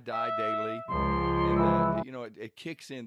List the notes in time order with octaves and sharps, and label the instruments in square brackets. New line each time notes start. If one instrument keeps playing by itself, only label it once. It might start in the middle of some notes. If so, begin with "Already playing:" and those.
[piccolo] E5
[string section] C#2 [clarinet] F3 [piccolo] C6
[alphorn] E3 [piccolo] E6